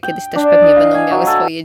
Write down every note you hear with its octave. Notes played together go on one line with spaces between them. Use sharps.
G5
D4
D#5
F5
G#5
F#3
A4